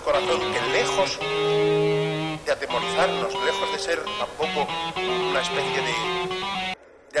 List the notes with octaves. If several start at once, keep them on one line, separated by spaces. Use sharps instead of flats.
G2 F#4
G#2
G#2
B2
D3
C#3 G4
D#3 G#4
E3
F3 G4
G3
G#3
F#3
E3
F#3 F#4
F3
E3
F3
C#3 G4
D3
D#3
E3
F3 F#4
F#3
G3
F#3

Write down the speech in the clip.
corazón que lejos de atemorizarnos, lejos de ser tampoco una especie de, de